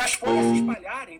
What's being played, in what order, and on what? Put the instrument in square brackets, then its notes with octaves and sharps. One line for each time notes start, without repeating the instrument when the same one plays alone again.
[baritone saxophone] A#2 [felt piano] G4
[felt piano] A#3
A#3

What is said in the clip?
as folhas se espalharem,